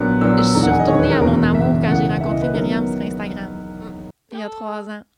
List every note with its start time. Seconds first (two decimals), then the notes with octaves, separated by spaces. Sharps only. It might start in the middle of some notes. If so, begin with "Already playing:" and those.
Already playing: A#1 A#2 F#3 B3 F#6
0.21 A#1 A#2 F#3 B3 E6
0.38 E6
0.55 E1 D#2 D#3 A#5
0.63 F#5
0.71 G#5
0.79 D#5
0.88 E1 D#2 D#3 C#5
0.99 B4
1.10 A#4
1.21 F#1 E2 B2 A#4
1.54 F#1 E2 B2 E5
1.87 C#2 C#3 E3 A#3 F#5
2.20 C#2 C#3 E3 A#3 E5
2.31 D#5
2.42 B4
2.54 D#3 F#3 B3 A#4